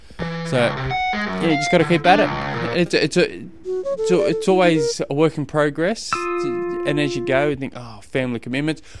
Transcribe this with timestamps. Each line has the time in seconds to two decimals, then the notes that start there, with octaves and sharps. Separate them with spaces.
0.20 E3
0.54 C#2
0.77 C3
0.91 F#5
1.13 G#3
1.27 F#2
1.51 F5
1.79 D3
2.05 D4
2.22 C#2
2.55 A#2
3.65 F#4
3.85 C#5
3.98 A4
4.18 D5
4.31 A4
4.49 E4
4.62 D#4
4.74 A#4
6.13 F4 D#6 E6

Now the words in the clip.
So, yeah, you just got to keep at it. It's it's a so it's always a work in progress, and as you go, you think, oh, family commitments.